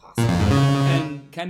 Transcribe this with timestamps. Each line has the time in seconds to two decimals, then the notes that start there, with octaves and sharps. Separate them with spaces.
0.18 A#2
0.29 F2
0.40 G#2
0.51 C#3